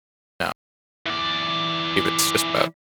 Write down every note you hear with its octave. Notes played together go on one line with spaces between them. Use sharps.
E3 D5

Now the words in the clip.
No. it's just about